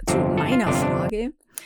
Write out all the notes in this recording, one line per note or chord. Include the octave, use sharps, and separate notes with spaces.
G1 F2 C3 C4
A4
F4
G1 F2 C3 D4
F4
D4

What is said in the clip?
zu meiner Frage.